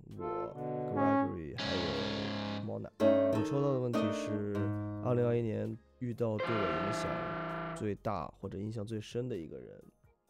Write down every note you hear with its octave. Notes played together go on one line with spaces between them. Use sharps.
F4 A4
B2 D3
C#4
G#2 C#4
G2 A3 C#4 D#4
D#3 A4
A3 D4 D#4 A#4 D#5
G#2
E3 C5